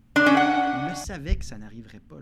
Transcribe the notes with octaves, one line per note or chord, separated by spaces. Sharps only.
D4
C#4
F#5